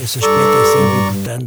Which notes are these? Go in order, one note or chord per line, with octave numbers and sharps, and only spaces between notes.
G2 A4 D5 A#5 C#6